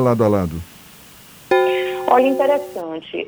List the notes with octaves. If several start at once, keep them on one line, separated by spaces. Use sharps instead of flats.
F#4 C5 G5